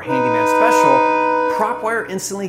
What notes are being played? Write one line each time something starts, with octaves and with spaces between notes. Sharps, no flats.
D#4 B4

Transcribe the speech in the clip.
handyman special, PropWire instantly